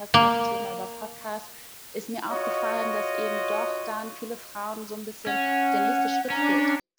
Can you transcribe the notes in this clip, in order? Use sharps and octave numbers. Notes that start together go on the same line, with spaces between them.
A#3
F4 F#4 C#5 D#5
C#4 F#5
C#4 D4 A#5